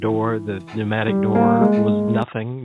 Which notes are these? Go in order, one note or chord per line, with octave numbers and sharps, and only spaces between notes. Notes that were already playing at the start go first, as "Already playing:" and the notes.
Already playing: E3
G3
A#3
G#3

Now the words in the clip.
door, the pneumatic door was nothing.